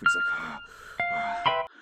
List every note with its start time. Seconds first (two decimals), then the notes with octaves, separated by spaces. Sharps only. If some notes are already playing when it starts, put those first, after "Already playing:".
0.06 F6
1.00 F5
1.46 B4 E5 G5 B5 C6